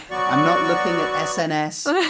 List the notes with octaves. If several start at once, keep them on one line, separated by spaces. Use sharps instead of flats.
F#3 B3 F#4 D5 C#6